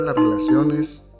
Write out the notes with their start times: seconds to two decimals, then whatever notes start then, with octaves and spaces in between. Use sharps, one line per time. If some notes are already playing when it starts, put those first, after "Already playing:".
Already playing: B4
0.17 D#4 C6
0.48 D#4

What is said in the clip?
las relaciones